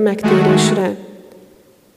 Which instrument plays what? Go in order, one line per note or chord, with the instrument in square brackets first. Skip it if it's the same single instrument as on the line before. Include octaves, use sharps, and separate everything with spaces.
[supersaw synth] D#3 G#3 A3 F#4